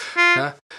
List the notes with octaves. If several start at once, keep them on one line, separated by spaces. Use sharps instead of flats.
F4